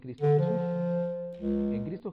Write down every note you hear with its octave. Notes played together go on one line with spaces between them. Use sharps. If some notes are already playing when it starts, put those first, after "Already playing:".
D3
F3
C#2